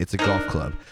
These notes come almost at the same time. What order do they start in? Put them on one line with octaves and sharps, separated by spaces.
D#4 A#4 D4